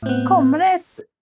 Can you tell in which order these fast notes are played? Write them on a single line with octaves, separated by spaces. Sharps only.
A2 C4 B3